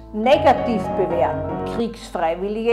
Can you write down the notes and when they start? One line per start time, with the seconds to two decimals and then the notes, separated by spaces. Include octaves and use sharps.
0.24 F#5
0.32 F#1 D#5 G#5
0.50 F#3 D#5
0.58 C#5 F#5
0.71 F#3
0.84 D#5 G#5
0.91 D#3
1.10 F#1 A#4 D#5
1.30 F#1
1.49 F#3 F#4 A#4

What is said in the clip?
negativ bewerten, Kriegsfreiwillige.